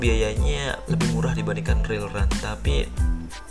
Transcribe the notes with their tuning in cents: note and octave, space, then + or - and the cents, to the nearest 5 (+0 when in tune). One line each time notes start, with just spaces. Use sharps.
E3 -30